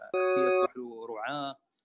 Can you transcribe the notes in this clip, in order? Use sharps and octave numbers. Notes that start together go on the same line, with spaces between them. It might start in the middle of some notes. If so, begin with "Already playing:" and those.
F#4 C#5 D#6